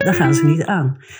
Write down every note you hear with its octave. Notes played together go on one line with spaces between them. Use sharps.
C#5
F4
E4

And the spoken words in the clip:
Dan gaan ze niet aan.